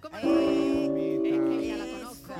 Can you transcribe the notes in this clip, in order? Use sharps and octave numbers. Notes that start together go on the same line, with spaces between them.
C#4 E4 G4 C#5 D5